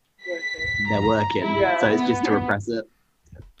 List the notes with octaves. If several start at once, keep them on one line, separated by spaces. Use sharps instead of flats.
B6
A#5
E4
B3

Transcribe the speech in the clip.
Okay. they're working. Yeah. So it's just to repress it.